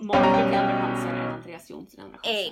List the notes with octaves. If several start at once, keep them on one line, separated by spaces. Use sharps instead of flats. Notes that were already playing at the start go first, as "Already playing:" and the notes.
B1 B2 G3 C#4 G5
A#5
G5
G5